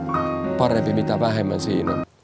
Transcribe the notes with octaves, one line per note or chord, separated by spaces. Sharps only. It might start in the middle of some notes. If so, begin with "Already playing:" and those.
Already playing: F2 D#3 F#3 F5
C#6
F2 D#5 D#6
F#3
D#3
F#3
D#3
F2
D#5 D#6